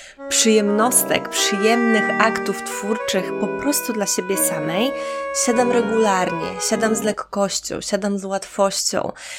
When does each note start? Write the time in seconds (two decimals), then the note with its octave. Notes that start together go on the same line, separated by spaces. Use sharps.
0.18 C#4
0.66 D#4
0.77 C#3 G3 B3 D#4 E4 A#4
1.37 G4
1.96 D#3 G3 A#3
2.55 G4
2.70 B4
2.85 B4
2.99 C#5
3.14 E3 G#3 C#4 E4 G4 B4
4.33 E3 A#3 D#4 C#5
5.52 D#2 C#3 G3 A#3 B4
5.72 A#4
5.92 B4
6.12 C#5
6.27 B4
6.41 G#4
6.56 G#4
6.71 D#2 C#3 G3 A#3 G#4